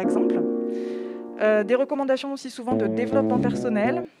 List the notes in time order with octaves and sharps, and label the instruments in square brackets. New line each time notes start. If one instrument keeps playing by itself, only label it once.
[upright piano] A#3 C4 D4 F4 F#4
[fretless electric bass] A2
A2
C#2
B2
B2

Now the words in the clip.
exemple. Euh, des recommandations aussi souvent de développement personnel,